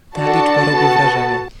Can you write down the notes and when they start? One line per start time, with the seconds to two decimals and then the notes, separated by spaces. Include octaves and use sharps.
0.17 D4 F#4 A4 A5
0.70 B3 F#4 A4